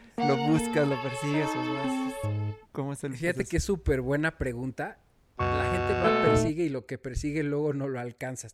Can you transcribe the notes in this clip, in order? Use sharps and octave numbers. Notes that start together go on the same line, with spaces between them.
A#3 F#5 A#5
A4
C#5
D#4
C4
G#2
C#2 F#2 B2 C#6
G#3 A3 A4
A#2 A3 D#4